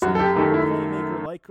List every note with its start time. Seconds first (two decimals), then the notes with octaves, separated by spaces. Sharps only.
0.02 F#2 F#4
0.15 A4
0.19 G4
0.36 D#3 A3 D#4 G4 A4
0.54 E4